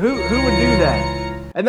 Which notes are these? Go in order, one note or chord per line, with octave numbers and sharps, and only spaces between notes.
C#2 E3 F4 C#5 A#5 C#7